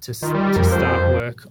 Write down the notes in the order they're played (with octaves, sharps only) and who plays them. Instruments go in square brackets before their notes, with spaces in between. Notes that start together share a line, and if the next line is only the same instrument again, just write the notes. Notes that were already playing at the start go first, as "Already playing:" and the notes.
[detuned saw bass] D#3 [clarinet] F4
[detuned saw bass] G3
[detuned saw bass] F2 [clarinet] A#4
[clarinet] C5